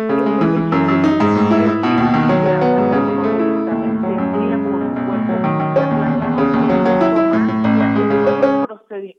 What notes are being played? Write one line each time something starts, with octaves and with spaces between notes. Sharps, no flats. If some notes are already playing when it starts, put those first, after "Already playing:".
Already playing: A3
C#3
G#3
E3
E3
F#2
F#2
D#4
G#2
A2
E4
E4
B2
D#2
D#3
F#3
F#3
B3
G#2
C#3
C#3
A3
E4
A3
D#2
A2
F#3
F#2
G#3
C#3
C#3
B1
B1
A2
F#3
D#3
D#3
C#4
D#2
E2
E2
C#3
D#2
F#3
F#3
E4
E4
A2
A2
A1
A1
G#3
C#3
C#4
C#4